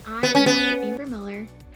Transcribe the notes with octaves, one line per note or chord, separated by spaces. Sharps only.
B3
C#4
B3